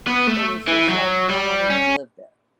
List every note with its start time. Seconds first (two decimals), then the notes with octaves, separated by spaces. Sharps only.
0.07 B3
0.27 A3
0.68 E3
0.89 F#3
1.29 G3
1.70 C#4